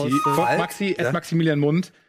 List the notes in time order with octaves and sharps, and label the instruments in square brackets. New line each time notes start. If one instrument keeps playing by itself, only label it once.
[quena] D#6
A#5
G#5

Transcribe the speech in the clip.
gepostet. Folgt? Maxi, Ja. Maximilian Mund.